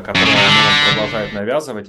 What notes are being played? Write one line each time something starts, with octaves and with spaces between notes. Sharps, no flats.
F#2
C#3
C3
D3